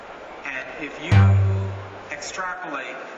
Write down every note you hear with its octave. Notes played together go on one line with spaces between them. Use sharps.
G2